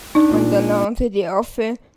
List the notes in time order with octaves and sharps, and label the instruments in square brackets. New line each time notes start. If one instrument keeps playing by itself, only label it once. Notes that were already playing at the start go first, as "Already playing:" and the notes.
[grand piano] D4 [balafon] D#4
[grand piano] A#2